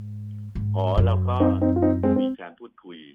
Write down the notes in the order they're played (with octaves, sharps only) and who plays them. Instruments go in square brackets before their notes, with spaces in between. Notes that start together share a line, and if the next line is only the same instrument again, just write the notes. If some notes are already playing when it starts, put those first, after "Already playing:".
Already playing: [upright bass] G#2
G#2
F#2
[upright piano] C4 D#4
C4 D#4
F4
C4 D#4
G#3 C4
C4